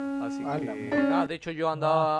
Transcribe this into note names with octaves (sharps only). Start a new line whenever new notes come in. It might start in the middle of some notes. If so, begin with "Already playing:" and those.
Already playing: C#4
D4
C#4